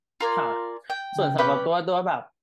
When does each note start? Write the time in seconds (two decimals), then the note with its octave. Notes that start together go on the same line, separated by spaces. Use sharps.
0.20 F4 A#4 D5 G#5
0.90 G5
1.38 C#4 B4 D5 G5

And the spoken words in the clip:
ค่ะอืส่วนสำหรับตัวมตัวแบบ